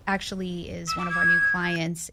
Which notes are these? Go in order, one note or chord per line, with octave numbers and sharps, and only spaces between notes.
E6
D6
G#6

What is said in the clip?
actually is one of our new clients,